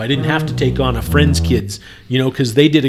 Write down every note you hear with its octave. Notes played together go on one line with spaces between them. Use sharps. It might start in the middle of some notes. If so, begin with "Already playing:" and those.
D#3
B1
E2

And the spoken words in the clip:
I didn't have to take on a friend's kids, you know, because they did a